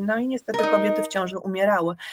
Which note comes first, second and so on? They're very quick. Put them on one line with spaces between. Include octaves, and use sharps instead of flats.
A#4 D#5 D#4